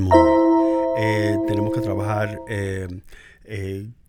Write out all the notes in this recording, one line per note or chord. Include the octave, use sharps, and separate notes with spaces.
E4 C5 E5 A#5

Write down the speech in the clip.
mundo. Eh, tenemos que trabajar